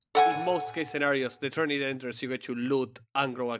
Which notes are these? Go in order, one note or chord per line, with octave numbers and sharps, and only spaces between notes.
A4 F#5 G#5